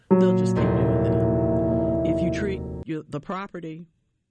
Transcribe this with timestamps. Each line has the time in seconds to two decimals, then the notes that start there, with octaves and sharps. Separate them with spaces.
0.11 A#2 F#3
0.56 F1 D#2 E4 C5